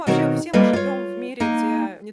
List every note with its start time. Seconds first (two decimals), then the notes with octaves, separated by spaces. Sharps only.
0.07 B2 D#3 C4 F#4 A#4 C#5
0.53 G3 A#3 F4 A4 B4 D#5
0.73 F4 C#5
1.40 A#3 D#4